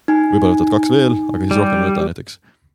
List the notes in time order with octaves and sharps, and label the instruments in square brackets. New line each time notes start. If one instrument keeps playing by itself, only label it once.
[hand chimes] D#4 G#5
[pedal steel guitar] G3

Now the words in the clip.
võib-olla võtad kaks veel, aga siis rohkem ei võta näiteks.